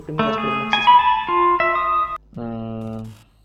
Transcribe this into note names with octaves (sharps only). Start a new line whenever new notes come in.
A3
G#4
G#5
B5
A5
F4
E5
D#6